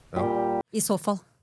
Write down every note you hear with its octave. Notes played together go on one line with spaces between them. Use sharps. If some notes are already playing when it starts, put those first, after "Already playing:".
A#2 G3 G4